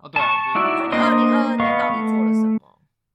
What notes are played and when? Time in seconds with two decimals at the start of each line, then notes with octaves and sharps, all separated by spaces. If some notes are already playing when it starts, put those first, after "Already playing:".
0.16 A5 C#6
0.55 D#4 E4 F#4 D5 E5
0.92 A#3 D4 C5 D#5 C6
1.60 B3 D#5 F5 C#6
1.90 A3